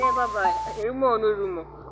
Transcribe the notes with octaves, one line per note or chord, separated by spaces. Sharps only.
C6
A5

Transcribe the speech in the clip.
never buy a rumor or no rumor.